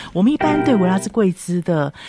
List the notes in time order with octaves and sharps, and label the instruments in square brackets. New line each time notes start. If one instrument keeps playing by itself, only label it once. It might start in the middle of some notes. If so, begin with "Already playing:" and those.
[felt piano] B2 G3 [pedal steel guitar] E4 A#4 G5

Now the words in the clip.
我们一般对维拉斯贵兹的